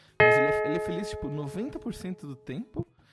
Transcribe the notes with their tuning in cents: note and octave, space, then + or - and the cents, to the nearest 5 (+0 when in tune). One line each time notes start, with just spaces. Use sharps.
G#4 +45 D#5 +15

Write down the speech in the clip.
mas ele é, ele é feliz, tipo, 90% do tempo.